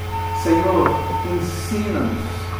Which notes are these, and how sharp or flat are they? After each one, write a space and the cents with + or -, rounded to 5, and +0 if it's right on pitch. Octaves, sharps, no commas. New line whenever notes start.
A5 +40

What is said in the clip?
Senhor, ensina-nos.